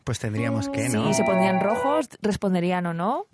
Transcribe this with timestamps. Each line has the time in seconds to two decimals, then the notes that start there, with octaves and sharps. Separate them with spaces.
0.37 C#4
1.03 A#2 E5 G5 A#5
1.29 C#5
1.70 B4 A#5 B5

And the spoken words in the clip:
Pues tendríamos que, ¿no? Si se pondrían rojos, responderían o no.